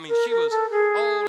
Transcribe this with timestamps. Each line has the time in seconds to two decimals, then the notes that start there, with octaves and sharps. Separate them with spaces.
0.09 A#4
0.30 A#4
0.50 A4
0.70 G#4